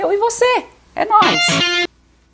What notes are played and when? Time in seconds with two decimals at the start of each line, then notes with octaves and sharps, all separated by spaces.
1.23 D4 F#4
1.34 F5
1.49 E3 C#4
1.60 F4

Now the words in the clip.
eu e você. É nós.